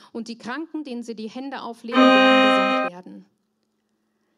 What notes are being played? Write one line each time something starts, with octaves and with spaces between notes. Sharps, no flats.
C4 D#5